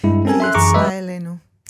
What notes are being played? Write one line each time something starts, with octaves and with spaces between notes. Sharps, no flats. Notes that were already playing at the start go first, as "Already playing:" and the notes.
G2 G#3 E4
C4 C#4 A4 A#4 G#5
E5 C6 F#6
F#2 E3 G#4 A#5 C#6 D6
F#3 G#3 B4 D#5 E5